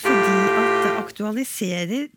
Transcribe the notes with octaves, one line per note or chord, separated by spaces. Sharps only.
A2 F4 G4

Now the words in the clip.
fordi at det aktualiserer